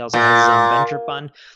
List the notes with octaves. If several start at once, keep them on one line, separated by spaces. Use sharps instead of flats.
A#2